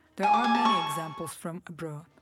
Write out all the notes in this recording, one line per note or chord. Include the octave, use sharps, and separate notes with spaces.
G#5
D6
G#5
A5
C#6